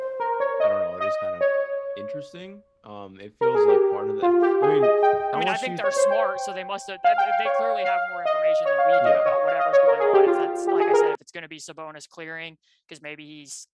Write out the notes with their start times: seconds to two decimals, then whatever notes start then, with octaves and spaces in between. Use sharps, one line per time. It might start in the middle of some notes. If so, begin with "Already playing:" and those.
Already playing: C5
0.20 A#4
0.40 C#5
0.60 D#5
1.01 D#5
1.41 C#5
3.41 A#4
3.55 G#4
3.68 G4
4.22 F4
4.42 G4
4.62 G#4
4.82 D#5
5.03 G5
5.84 C#5
5.97 C5
6.11 G5
7.04 F5
7.18 G5
7.31 F5
7.45 C#5
7.84 F5
8.25 D#5
8.65 C#5
8.78 F5
8.92 F5
9.05 D#5
9.25 C#5
9.48 F5
9.59 D#5
9.73 C#5
9.87 A#4
10.00 G#4
10.13 G4
10.27 F4
10.67 G4
10.80 G#4
10.93 A#4